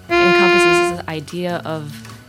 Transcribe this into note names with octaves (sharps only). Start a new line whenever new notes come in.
F4